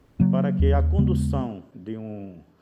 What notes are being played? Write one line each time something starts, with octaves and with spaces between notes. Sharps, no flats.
C#3 F#3 A#3
D#2
C#3 G#3 B3